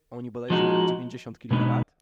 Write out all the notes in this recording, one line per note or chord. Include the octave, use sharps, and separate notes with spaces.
F3 G#3 D#4 F#4
B2 G#3 B3 D#4